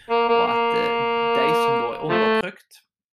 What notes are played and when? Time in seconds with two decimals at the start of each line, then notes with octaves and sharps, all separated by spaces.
0.11 A#3
0.29 A#3
0.46 A#3
2.09 F3 A3